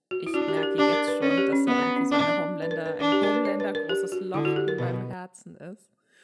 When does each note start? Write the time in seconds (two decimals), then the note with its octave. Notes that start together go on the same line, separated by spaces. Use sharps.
0.11 F#4
0.26 E4
0.34 D4 F#4
0.48 G4
0.57 A#4
0.63 G4
0.78 D4 G4
0.93 A#4
1.08 B4
1.22 C#4 B4
1.38 G4
1.53 C#4
1.67 B3
1.82 B3
1.96 C#4
2.11 D4
2.62 B4
2.71 A#4
2.86 B4
3.01 D4
3.12 G4
3.23 A#4
3.35 B4
3.45 C#5
3.60 B4
3.75 A#4
3.89 G4
4.12 F#4
4.34 D3 E4
4.45 F#4
4.56 G4
4.68 A#4
4.78 B2 B4